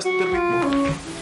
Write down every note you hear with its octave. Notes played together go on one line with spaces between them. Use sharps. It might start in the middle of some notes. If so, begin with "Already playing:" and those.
F#4
F4
C#4